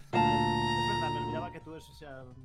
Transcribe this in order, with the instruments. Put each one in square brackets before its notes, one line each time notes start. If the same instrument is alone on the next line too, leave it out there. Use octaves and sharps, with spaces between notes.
[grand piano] D2 A#2 [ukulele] F5 A5 [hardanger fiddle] A#5